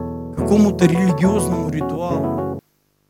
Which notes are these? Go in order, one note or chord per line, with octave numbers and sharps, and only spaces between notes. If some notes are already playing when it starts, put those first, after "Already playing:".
Already playing: E2 B2 F#3 A4 C#5
E2 B2 F#3 A3
F#4 B4
F#4 B4
A4 C#5
E2 B2 F#3 A3 A4 C#5
F#4 B4
E4 A4
C#4 F#4
F#2 C#3 E3 A3 C#4
B3 E4
C#4 F#4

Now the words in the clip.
к какому-то религиозному ритуалу.